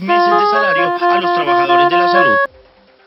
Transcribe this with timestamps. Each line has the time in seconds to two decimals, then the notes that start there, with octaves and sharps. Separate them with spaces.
0.08 F4
0.31 G#4
0.55 C#5
0.78 F4
1.01 F4
1.23 F4
1.46 F4
1.68 F4
1.92 F4
2.14 C#5